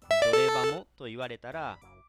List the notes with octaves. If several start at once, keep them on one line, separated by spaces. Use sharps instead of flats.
E5
D5
A4